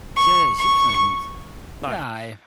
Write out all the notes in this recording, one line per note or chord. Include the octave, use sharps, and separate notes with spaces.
C#6
C#6